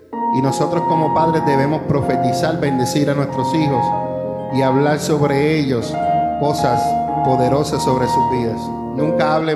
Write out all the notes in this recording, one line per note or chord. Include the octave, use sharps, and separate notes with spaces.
A#3 A#5
F3 G#5
C3 A#5
G#5
F2 A#5
A#5
A#3 G#5
F3
C3 F5
F2
C4 G#5
G#3
C3 A#5
F2 G#5
A#5
G#5
C4 D#5
G#3
A#5
C3 G#5
F2
D#2 G#5
A#3
D#3 D#5
F5
D#5
D#2
D#2 F5
G#5
F5
A#3
D#3 G#5
F5
G#5
D#2
A#3 A#5
A#2 A#5
A#3
A#2
A#3 C5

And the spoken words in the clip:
Y nosotros como padres debemos profetizar, bendecir a nuestros hijos y hablar sobre ellos cosas poderosas sobre sus vidas. Nunca hable